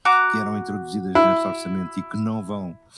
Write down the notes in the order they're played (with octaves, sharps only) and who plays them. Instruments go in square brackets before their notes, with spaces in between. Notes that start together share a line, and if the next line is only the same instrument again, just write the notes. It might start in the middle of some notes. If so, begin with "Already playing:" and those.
[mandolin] F#4 A#5 D6
[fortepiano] E4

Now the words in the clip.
que eram introduzidas neste orçamento e que não vão